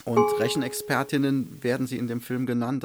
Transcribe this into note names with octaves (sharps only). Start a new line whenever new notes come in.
G#4 G#5 C6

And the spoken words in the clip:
Und Rechenexpertinnen werden sie in dem Film genannt.